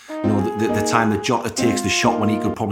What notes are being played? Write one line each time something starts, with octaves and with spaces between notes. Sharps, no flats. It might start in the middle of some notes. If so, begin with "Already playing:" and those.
D#4
C4 F4
G#4
A#3 D#4
G#3 C4 F4
A#3 D#4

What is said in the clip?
You know, the, the time that Jota takes the shot when he could